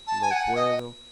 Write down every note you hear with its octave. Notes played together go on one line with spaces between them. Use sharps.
A5
G#5
F#5
D#5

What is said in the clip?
lo puedo